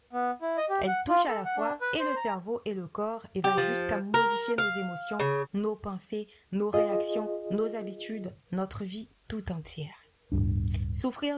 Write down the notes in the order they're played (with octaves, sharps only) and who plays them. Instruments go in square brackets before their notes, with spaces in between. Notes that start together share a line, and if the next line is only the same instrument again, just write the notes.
[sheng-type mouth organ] B3
E4
D#5
G4
F#5
F4
A4
F#5
D4
B4
C5
A#5
[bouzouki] G4
F3
A#4
F5
C#3
[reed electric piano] F4 G#4 D#5
[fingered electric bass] D1 G1 G2 D4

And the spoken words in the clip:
Elle touche à la fois et le cerveau et le corps et va jusqu'à modifier nos émotions, nos pensées, nos réactions, nos habitudes, notre vie tout entière. Souffrir